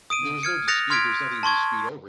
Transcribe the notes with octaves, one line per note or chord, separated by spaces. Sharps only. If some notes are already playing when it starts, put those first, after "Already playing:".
D#6 D7 D#7
F6 G#6 C#7
D#6 F#6 A6 A#6 C#7 F7
C6 F6 G#6 B6 D7
A5 C6 C#6 G#6